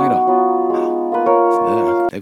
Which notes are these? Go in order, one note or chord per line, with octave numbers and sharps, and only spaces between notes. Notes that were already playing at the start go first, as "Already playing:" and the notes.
Already playing: F#3 B3 C#4 D#4 F#4
F#3 B3 F4
G#3 D#4
A#3 F4 B4
A#4 C#5
A#3 F4
F5